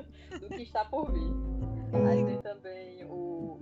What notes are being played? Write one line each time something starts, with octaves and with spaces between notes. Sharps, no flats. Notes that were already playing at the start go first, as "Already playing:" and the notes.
G#1 C4
A2
B2 G#3 G#5